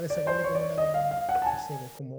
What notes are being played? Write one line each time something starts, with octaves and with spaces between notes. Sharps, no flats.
D5
C5
C#5
D5
D#5
F5
F5
F#5
A5
G#5